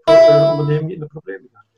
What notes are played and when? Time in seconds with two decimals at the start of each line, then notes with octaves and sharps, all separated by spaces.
0.08 E4